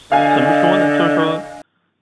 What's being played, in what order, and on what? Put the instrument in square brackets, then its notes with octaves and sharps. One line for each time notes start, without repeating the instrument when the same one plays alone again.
[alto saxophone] D3 [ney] D#5 [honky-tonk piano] F5 G#5